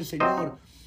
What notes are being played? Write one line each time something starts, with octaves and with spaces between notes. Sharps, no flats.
C3 F#3 C4 C5 D#5
D#4